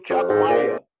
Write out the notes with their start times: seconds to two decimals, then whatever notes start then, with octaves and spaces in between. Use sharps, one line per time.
0.10 F2
0.29 G#2
0.49 A#2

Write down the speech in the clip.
Thiago Maia.